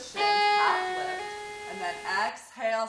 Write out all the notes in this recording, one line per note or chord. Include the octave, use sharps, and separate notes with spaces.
G#4
F#4
G#4